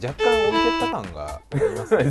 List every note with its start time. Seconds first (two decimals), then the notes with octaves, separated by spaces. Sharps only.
0.18 A4
0.52 E4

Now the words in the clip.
若干置いてった感がありますね。